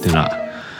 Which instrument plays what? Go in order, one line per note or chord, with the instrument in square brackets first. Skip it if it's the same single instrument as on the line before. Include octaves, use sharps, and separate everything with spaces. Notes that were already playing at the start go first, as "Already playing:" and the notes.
Already playing: [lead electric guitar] A#3
[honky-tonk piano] F5
E5
D#5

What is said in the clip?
ってな